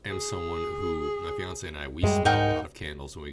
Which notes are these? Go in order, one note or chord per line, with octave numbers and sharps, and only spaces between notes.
G#4
F#2 G3 G#3
G#2 D#4 A#4 F#5 G5